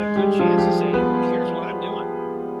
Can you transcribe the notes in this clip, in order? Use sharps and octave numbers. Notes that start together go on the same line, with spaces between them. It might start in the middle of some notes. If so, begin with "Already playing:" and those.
Already playing: G#3 G#4
G3 G4
F3 F4
G3 G4
B3 B4